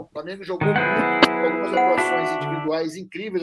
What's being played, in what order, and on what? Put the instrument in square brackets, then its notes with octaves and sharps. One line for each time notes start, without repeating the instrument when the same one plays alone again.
[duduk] D3 [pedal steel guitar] D#3 G#3
[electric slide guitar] F#3 C5 F#5 [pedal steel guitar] B3 E4 G#4 [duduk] B4
[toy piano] C5 F#5
[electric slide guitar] D4 E5 [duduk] F#4
[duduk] D3